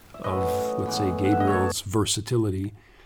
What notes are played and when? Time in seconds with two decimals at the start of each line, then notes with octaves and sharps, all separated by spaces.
0.14 E5
0.24 A2 F#3 C#4 B4 D#5
0.86 A2 E3 G#3 B3
1.25 F#5
1.32 E5
1.40 D#5
1.47 E3 B3 A4 C#5